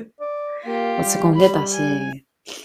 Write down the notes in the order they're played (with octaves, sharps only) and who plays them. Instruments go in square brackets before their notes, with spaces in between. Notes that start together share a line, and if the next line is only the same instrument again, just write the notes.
[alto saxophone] D5
[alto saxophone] A#3 [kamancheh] F4 G4
[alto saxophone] G3
[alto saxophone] G3 [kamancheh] B5
[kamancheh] G#5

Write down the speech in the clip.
落ち込んでたし、